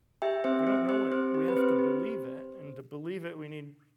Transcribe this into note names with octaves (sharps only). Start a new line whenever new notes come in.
G4 E5 G5
C4 C5 E5
C4 C5
G4 C5
C4 C5
G4
B4
C4 C5
G4